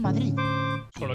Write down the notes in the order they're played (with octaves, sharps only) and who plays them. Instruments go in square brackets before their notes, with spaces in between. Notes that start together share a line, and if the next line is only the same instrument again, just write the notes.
[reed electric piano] A2 D3 C#4
[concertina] C5 D6